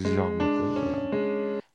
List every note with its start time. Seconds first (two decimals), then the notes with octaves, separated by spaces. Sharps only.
0.05 G#3
0.40 D4
0.76 C#4
1.12 G#3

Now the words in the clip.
dizem alguma coisa.